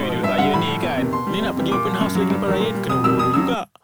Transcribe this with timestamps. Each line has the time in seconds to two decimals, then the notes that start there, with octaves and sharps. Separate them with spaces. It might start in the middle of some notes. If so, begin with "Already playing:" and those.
Already playing: G#2
0.09 F3
0.23 G2 E5
0.38 D3 G3 F#5
0.53 A2 B5
0.67 F3
0.83 E2
0.97 C3 D#3
1.12 B2 C6
1.27 G3
1.41 F2
1.57 C3 E3 G3
1.71 A#2 D6
1.86 F3
2.01 F#2
2.15 C#3 F#3
2.30 G2
2.46 D#3 F#3
2.60 A#2
2.75 G3
2.89 F2 D#6
3.04 C3 D#3 G3 E6
3.19 F2 D#6
3.33 C#3 F#3 E6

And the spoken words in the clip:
duit-duit raya ni kan Ni nak pergi open house lagi lepas raya Kena hulu-hulu juga